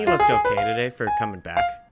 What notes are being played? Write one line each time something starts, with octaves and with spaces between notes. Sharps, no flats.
F4
G#4
G#4
B4
F5
G#5
F5